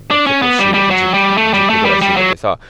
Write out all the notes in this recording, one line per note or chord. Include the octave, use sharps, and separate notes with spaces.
D4
C#4
B3
G3
G3
F#3
G3
A3
G3
A3
G3
G3
F#3